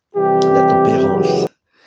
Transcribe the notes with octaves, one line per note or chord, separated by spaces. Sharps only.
F2 C3 E3 G3 G4
F#2 C#3 E3 G#3 B3